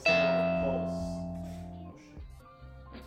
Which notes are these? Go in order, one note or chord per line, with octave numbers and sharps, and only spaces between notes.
F2 E5